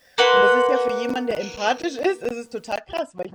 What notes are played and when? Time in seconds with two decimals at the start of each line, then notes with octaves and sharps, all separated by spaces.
0.18 A#3 B4 F#5 C6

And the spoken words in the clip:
Und das ist ja für jemanden, der empathisch ist, ist es total krass, weil ich